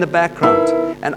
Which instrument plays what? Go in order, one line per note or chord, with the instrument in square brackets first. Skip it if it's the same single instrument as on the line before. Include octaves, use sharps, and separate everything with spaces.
[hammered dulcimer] E4 [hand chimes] A#4 B4